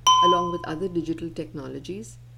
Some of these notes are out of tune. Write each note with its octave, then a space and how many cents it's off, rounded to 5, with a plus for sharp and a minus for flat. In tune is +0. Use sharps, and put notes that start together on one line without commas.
C6 -45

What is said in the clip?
along with other digital technologies,